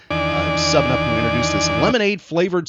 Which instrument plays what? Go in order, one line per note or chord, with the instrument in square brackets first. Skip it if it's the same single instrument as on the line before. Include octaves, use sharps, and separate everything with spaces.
[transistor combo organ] E2 D#3 D4 D5 G#5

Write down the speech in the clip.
Uh, it was 7 Up who introduced this lemonade flavored